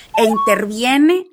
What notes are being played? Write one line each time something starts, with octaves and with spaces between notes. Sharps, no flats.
A5
A#5
E5
G#5
C#6